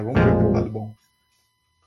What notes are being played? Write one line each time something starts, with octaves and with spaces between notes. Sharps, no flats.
A1 F2 A#2 F3 G#3